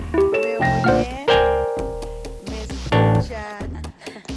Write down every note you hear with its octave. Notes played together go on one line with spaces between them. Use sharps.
E4 G4
A4 C#5 E7
F1 G5 A#6
A#2 D3 D4 C5 F#5 F6
A#4 C5 D5 G5 G#5 A#5
A1 D4 C#5